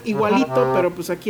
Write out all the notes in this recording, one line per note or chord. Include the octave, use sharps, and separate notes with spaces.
C#3
G#2
G3
D#3
C3